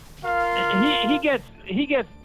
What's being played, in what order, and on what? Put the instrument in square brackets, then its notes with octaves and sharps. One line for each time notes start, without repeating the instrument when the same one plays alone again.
[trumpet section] F4 A#4 F5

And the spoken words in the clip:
He he gets he gets